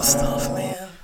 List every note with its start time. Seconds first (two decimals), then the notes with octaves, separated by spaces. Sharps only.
0.02 A#2
0.07 C#3
0.11 E2